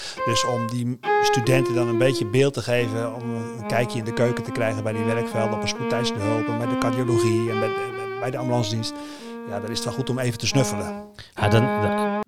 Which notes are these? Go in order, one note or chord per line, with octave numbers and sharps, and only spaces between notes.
C5
G#4
F4
C4
A#3
G#3
A#3
C4
A#3
G#3
A#3
D4
C4
F4
G4
G4
D#4
D4
A#3
G#3
G#3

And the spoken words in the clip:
Dus om die studenten dan een beetje beeld te geven, om een kijkje in de keuken te krijgen bij die werkvelden, op een spoedeisende hulp en bij de cardiologie en bij, bij de ambulance dienst. Ja, dan is het wel goed om even te snuffelen. Ja, dan,